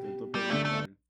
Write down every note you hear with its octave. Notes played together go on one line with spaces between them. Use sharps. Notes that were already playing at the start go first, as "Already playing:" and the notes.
Already playing: B2 B3 G4
G3
D2 D3 A3 B3 D4
A3